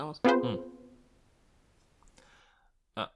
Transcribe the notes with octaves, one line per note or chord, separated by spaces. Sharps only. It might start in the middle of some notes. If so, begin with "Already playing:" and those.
B3 C4 F4 G#4 B4 C5